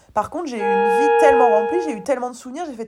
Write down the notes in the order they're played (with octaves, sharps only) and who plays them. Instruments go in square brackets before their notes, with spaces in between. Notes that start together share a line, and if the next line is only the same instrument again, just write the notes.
[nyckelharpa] A#4 G#5